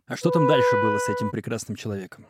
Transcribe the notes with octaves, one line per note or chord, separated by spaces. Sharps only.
B4